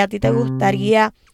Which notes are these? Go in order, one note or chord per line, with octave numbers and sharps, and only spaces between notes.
C3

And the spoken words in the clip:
a ti te gustaría